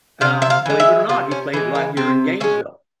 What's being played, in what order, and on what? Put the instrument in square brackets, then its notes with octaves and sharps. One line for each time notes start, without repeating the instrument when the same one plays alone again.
[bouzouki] C3 F5
E5
F5
E3 G#3
E5
C3 F4
C#4
E3 G#3
A#3
C3 C4
E3 G#3 C#4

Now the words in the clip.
Uh, believe it or not, he played right here in Gainesville